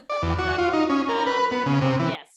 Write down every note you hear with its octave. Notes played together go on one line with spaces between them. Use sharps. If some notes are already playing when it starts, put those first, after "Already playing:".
D5
E2
F#4
F4
D#4
C#4
A#4
B4
B3
C#3
C3
E3